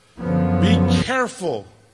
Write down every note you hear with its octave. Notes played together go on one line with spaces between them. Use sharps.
F#2 D3 F3 B3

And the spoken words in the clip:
Be careful,